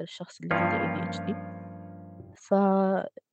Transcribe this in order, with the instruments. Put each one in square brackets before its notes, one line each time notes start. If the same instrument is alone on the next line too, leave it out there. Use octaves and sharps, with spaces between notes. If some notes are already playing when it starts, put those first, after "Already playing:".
[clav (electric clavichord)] G2 F3 A#3 C#4 F4 C#5